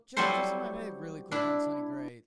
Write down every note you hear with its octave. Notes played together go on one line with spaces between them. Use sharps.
F#3 G3 C4 E4 A4 C5
D4 E4